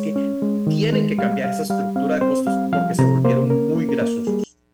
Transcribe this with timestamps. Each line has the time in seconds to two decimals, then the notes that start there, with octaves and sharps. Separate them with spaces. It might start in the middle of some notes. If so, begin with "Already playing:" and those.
Already playing: G#3 C#5
0.16 C#4
0.42 G#3
0.67 D#3
0.93 G#3
1.18 G3 F5
1.44 G3 F5
1.70 G3 F5
1.96 C4 F5
2.21 C4 C5
2.47 G3 F5
2.73 F3 F5
2.99 C3 A#5
3.25 A#3 C5
3.50 C#4 A#4
3.75 A#3
3.89 A#4
4.02 A#3
4.27 G3 G#4